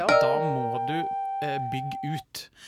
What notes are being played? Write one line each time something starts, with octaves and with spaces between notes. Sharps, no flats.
A#4 D5 D#5 G5 E6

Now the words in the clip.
Ja. Da må du eh, bygge ut.